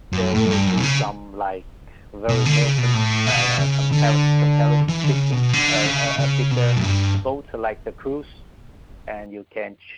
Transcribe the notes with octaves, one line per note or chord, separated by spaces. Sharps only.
F#2
A2
F#2
G2
F#2
B2
C#3
B2
D3
C#3
B2
A2
B2
C#3
D3
E3
D3
C#3
B2
D3
C#3
C#3
B2
F#2
G2